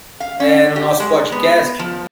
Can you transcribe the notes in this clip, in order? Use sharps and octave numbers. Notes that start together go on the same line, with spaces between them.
F5
C#4
G4
G#3
B3
F3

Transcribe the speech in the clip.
é, no nosso podcast,